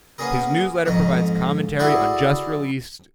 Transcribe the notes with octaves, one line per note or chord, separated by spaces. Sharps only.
A#3 B3 C#4 G#4 A#4
F2 G#2 C#4 A#5
E4 F#4 G#4 A4 D5 E5